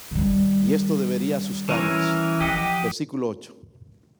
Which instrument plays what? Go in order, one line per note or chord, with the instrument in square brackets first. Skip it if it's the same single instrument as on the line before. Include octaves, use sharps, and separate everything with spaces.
[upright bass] D#3 G3
[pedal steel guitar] E3 C#4 A#4
[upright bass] F3 [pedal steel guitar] G4 D#5 F#5